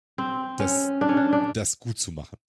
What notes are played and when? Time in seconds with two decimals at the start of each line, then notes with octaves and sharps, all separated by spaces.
0.18 C4
0.60 C#4
1.01 D4
1.09 C#4
1.17 D4
1.33 D4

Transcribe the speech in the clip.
das, das gut zu machen.